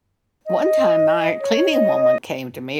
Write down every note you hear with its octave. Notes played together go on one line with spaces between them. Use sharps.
D#5
C#5
D#5
D#5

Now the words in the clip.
One time, my cleaning woman came to me.